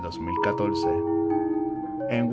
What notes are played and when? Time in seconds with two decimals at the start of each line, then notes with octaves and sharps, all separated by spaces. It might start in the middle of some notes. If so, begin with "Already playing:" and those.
Already playing: A#5
0.13 E4
0.28 B5
0.37 G#4 A#5
0.61 E4
0.83 G#4 G5
1.07 E4
1.30 D#4 G5
1.53 D#4
1.76 D#4
2.00 C#5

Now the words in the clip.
2014, en